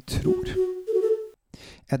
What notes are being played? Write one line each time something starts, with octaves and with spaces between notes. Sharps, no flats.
F#4
F#4
A4
F#4
A4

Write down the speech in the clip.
tror? Er